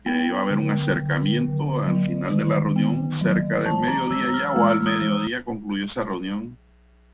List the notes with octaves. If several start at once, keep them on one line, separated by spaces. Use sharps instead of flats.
B3 G5
D3
D3
D3
F#3
D#3
B3
F#3
E3 A5
A#5
E3 E6
F6
G#3 E6
D#6
E3